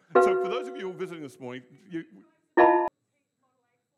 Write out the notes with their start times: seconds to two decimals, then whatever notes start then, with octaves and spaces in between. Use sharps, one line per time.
0.15 F#4 B4 F5
2.57 E4 F4 D#5 F5 A5 B5